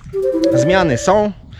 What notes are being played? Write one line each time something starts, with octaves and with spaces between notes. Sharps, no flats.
G4
C5
E4
C#5
D5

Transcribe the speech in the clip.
zmiany są,